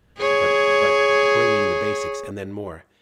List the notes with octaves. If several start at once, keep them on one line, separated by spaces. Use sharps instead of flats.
G#4 C#5